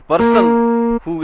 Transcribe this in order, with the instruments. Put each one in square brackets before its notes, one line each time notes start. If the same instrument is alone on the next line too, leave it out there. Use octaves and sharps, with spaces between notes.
[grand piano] A#3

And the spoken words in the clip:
person who